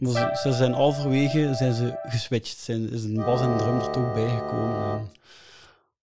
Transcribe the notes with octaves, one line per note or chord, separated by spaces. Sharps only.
D5 E5 G5
D2 D3 G4 D#5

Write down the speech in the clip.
Maar ze, ze zijn halverwege zijn ze geswitcht, zijn, is een bas en een drum er toch bijgekomen. En